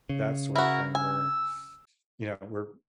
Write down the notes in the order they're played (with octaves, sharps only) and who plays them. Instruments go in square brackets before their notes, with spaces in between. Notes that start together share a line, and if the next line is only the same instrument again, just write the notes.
[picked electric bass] C#3
[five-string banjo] E4 F#4 [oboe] A#4
[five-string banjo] G#5 [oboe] E6